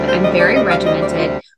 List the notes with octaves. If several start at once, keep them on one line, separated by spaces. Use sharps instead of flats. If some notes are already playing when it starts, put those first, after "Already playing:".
Already playing: D2 C3 G3
C5
D#5
D5
D#5
F5
D#5
D5
F4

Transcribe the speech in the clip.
but I'm very regimented.